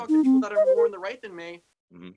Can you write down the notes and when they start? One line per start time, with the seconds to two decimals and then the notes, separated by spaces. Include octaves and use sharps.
0.09 D#4
0.25 C4
0.56 D#5
0.66 C5
0.76 A#4